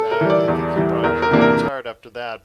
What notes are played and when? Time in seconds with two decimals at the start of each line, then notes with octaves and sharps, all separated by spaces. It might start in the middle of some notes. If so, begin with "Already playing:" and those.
Already playing: A4
0.11 A#4
0.21 E3 G3
0.30 D5
0.48 E2
0.76 E3 G3
1.04 E2 A#4
1.22 A#4
1.31 C3 E3 A#3 D4
1.41 A#4